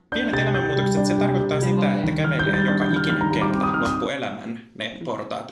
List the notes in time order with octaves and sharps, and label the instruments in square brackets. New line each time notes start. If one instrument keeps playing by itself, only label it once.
[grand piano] D4 G6
C3 A6
C3 G6
G3
D4
C3
C3
G3
D4
D#3
D#3 F6
G6
G3
A6
D4 A6
G6
D#3
F6
D#3 F6
A#5
G3 A#5
D6
C4
D#6
D#4 F6
D#6